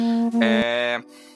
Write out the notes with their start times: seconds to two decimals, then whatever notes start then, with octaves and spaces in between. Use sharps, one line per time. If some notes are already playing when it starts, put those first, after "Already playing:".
Already playing: A#3
0.32 A#3
0.43 A3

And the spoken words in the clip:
É,